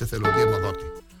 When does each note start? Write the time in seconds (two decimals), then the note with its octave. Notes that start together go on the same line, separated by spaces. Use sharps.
0.24 A4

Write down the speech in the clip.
εθελοντή αιμοδότη.